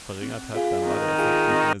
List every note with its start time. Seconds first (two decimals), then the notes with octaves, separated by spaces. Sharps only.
0.22 C4
0.54 F4 G#4 F5 G#5
0.86 D#3 C4
1.18 F4 G#4 F5 G#5
1.50 C4